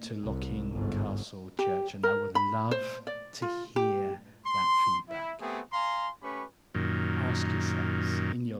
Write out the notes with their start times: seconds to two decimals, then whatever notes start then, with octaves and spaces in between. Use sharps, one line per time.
0.22 C2
0.71 G1 G#2
1.59 G4
2.03 A#4
2.35 B5
2.71 C5
3.07 D5
3.42 F4
3.76 G4
4.45 C6
5.09 E4
5.40 A3 B3 C4 G4 G#4
5.72 F5 G#5 A#5 C6
6.22 A3 C#4 G4 B4 B5 C#6
6.74 F#2 A#2 D#3